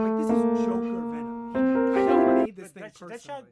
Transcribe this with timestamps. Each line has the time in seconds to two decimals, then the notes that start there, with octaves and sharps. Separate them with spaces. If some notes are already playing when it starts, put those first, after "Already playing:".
Already playing: A3
0.29 A#3
1.55 C4
1.75 A#4
1.96 G4
2.07 F4
2.17 E4
2.27 C4